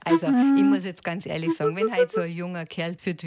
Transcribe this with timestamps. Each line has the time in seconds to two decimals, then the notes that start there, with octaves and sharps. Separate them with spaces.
0.10 E4
0.26 C#4
0.34 B3
0.42 C#4
1.45 E4
1.63 A4
1.80 A4
1.97 B4
2.14 A4